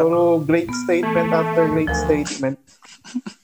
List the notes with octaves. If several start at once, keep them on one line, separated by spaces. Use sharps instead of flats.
A#2
B3 F6
E3 A3
D2 F3 A#4 G#5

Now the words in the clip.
puro great statement after great statement.